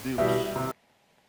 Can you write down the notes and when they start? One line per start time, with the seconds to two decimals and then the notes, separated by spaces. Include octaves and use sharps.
0.18 B2 G3 E4
0.56 C3